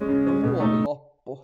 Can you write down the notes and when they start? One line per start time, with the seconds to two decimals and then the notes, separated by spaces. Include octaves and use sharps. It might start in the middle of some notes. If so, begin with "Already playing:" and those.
Already playing: G#3 C#4
0.09 C#3
0.27 G#3 C#4
0.43 B2
0.60 A3 D#4